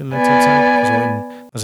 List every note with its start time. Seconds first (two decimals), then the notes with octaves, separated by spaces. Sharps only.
0.14 B3 D5 G#5